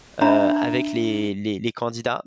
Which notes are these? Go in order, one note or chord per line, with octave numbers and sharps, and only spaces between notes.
D4 E5 A#5 B5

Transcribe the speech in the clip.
euh, avec les, les, les, candidats.